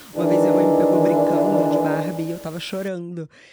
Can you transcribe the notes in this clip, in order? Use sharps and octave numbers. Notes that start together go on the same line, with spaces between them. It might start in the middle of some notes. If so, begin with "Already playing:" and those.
D#3 E3 G#3 D4